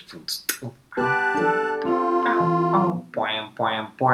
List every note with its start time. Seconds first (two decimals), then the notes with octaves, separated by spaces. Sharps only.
0.97 B3 G4 B4 A5 F#6
1.35 D4 A4
1.85 C4 F4
2.40 E3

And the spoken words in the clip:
Ponto.